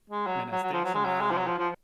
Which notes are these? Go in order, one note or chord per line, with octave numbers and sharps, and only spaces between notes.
G#3
F#3
F#3
F#3
F3
F#3
G#3
F#3
G#3
F3
F#3
F3
F3